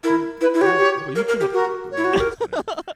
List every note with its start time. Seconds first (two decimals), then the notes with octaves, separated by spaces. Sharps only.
0.04 E4 A#4
0.41 E4 B4
0.54 E4
0.59 G4 C#5
0.66 F#4
0.78 G4
1.16 A#4
1.28 A#4
1.41 G4
1.53 F#4 A#4
1.91 C#5
1.97 E4
2.04 F#4
2.13 G4
2.20 A#4